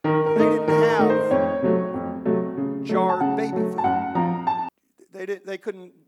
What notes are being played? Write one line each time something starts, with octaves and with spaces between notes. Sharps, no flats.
D#3 A#4
A#4
A3 D#4
D#3 A#4
A#4
A3 D#4
C5
F2 C#5
C3 F#3 A3
F2
C3 F#3 A3
C#3
F#3 A3
A5
C#3 F#5
F#3 A3
A5
F#2 F#5
F3 C4 A#5
A5